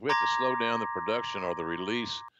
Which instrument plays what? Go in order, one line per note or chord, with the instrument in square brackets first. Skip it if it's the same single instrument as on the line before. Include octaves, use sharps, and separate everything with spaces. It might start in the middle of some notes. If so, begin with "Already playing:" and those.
[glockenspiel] A#5 C6 D6 G#6 A#6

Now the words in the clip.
we have to slow down the production or the release